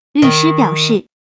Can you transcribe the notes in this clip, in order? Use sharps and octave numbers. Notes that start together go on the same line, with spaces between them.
D#3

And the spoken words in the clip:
律师表示，